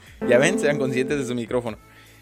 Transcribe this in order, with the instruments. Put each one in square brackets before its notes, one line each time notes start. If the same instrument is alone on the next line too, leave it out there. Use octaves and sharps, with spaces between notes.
[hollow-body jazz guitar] A3 C4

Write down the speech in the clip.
Ya ven, sean conscientes de su micrófono.